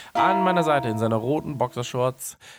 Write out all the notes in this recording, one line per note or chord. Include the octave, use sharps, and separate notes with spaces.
E4 A#4 F5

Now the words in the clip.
An meiner Seite in seiner roten Boxershorts,